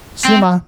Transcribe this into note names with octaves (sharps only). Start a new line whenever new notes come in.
C4